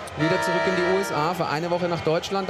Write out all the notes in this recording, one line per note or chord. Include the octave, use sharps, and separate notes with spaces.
E4 A#4 D5 E5 A#5
A#4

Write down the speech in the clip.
wieder zurück in die USA, für eine Woche nach Deutschland.